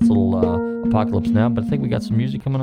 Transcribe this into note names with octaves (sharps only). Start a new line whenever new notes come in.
A#3
A#4
A#3
A#3
G#3
G#3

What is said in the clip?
this little uh, apocalypse now, but I think we got some music coming